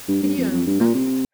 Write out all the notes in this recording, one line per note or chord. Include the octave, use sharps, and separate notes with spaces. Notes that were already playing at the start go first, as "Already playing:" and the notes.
G2
G2
F2
F2
G2
A#2
C3